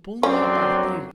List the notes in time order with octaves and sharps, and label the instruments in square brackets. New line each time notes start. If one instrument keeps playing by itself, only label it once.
[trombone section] A#1 F2 F#3 [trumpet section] C4 D5 C6 [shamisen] C#4